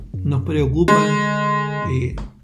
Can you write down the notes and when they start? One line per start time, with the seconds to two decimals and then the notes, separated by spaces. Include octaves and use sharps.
0.14 F#2
0.59 C#2
0.88 D3 G#3
1.84 F2
2.12 G1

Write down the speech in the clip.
nos preocupan eh,